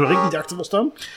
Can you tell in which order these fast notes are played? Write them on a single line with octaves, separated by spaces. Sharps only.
G4 G#4 C#4 C#5 A#4